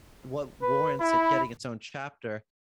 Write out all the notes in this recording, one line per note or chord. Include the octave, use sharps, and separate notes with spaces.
B4
E4 B5